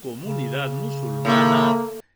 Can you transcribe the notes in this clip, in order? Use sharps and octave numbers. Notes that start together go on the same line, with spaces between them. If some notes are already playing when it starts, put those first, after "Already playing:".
C#3
A2 A#3